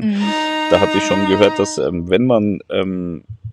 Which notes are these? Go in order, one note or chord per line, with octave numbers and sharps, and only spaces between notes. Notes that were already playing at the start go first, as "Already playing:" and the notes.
D#4 A#5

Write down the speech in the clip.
Mhm. Da hatte ich schon gehört, dass ähm, wenn man ähm,